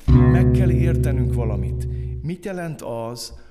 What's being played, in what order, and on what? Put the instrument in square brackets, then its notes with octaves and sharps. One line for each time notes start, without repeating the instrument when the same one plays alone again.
[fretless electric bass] C#2 B2